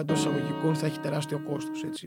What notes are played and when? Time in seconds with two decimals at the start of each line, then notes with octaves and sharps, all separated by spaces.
0.09 D#3 F#3 A3 C#4 D#4